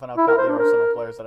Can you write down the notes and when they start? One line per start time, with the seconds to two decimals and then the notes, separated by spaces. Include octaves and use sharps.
0.17 E4
0.28 A#4
0.38 C5
0.48 D4
0.58 A#4